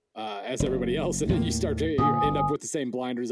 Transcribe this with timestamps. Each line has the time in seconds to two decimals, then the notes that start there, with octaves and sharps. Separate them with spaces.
0.60 F#1
1.29 D#2 A2 A#3
1.98 A#2 D3 A#3 G#5 D#6
2.23 G1